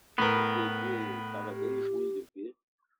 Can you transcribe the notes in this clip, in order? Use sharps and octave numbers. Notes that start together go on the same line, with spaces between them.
A2 B3 A#4
G4